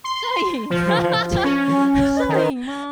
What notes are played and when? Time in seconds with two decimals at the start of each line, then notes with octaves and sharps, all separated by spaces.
0.04 C6
0.70 F3
1.44 C#4
2.29 D#3